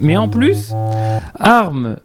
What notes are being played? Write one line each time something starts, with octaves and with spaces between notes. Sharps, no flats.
A2
G#2
G2
G#2
A2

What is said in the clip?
mais en plus, ARM